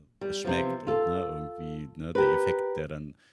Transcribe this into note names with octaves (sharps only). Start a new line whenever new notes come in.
G3
C3 E3 F3
F4 A4
G4 A#4 B4